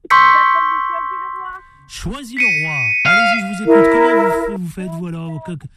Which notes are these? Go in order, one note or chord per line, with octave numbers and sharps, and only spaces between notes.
C6 C#6 E6 G6 B6 C#7
B6 C#7 D#7
F5
E4 A#4